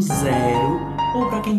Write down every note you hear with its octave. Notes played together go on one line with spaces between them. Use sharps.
G1 F2 C#3 G#3 G5
G#5
A#5
A#5
C6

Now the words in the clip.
zero ou para quem